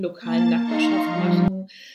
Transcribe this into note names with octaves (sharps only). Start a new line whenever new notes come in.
A#3 A5 A6
D#4 F5 A#5 C6 C#6
F3 G3